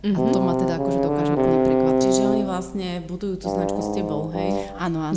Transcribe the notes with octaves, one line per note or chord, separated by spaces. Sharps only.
C3
C#3
D3
C3
G2
G#2
G2